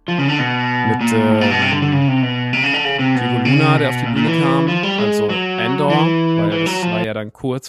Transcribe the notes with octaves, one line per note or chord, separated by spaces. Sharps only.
F3
C#3
D3
B2
A#2
A2
A#2
B2
C3
D3
D3
C#3
C3
B2
C3
C#3
D3
C#3
C3
B2
C#3
B2
A#2
A#2
E3
F3
G3
G#3
F#3
E3
E3
F#3
F3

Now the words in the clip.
mit ähm, Diego Luna, der auf die Bühne kam, also Endor, weil es war ja dann kurz